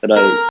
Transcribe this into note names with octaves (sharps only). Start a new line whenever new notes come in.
A#4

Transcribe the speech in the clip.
But I